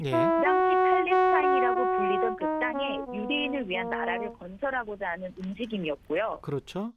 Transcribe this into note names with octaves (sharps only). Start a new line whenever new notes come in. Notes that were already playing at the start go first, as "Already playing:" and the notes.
E4
F#4
F#4
F#4
F#4
D#4
C#4
B3
A#3